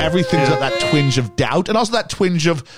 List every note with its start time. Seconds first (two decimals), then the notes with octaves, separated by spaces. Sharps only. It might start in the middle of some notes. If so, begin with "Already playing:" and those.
Already playing: C5
0.29 G#4
0.67 F4 C#5
0.80 D#5